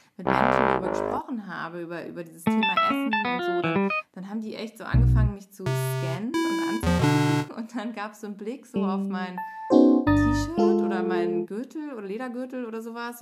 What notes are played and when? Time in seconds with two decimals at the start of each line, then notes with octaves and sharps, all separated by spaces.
0.25 C2
0.81 G#1
2.47 A3
2.63 A5
2.77 E5
2.90 C#4
3.13 A5
3.25 B3
3.39 F4
3.64 E3
3.76 G3
3.90 D#5
4.94 B1
5.66 C3
6.34 E4
6.83 E2 F3
6.99 B2 D3 D4
8.76 G3
9.38 A5
9.70 B3 C#4 D#4 F#4 G#4 C5
10.07 G1 D4 A#5 D#6 A6
10.58 G#3 F4 A4